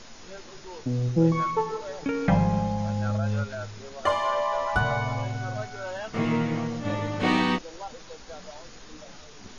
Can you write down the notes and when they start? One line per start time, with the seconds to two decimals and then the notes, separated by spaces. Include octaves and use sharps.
0.86 B2
1.16 E3
1.32 C#6
1.57 A4
2.06 C#4 A#4
2.28 G#1 G#2 F3 G3 C5 G#5
4.05 D5 E5 G#5 B5 C6
4.76 A2 C3 F#5
6.13 A#2 D#3 E3 A#3
6.53 A#3
6.84 G#1 G#2 D4
7.18 F#3 B3 D#4 F#4 G4